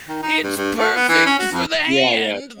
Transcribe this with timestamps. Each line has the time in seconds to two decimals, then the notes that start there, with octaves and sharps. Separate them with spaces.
0.08 D#3
0.22 D#4
0.43 G2
0.57 G2
0.78 A3
0.95 B3
1.09 E3
1.26 C#4
1.39 F#4
1.52 F2